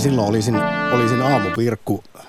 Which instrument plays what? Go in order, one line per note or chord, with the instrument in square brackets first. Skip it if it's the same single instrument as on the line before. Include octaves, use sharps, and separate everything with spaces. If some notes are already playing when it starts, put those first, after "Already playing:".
Already playing: [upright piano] F2 D3 A3
[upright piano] F2 D3 A3 [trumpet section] D4
[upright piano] E3